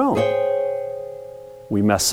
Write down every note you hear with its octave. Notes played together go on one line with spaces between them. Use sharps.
G#4 C5 C#5 F#5 G5